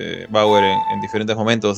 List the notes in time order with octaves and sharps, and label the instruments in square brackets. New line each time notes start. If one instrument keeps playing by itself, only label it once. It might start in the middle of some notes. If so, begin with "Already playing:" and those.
[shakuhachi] A5